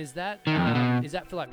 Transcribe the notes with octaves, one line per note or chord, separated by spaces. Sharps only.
D#3
F2
A#2
B2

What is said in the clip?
is that um, is that for like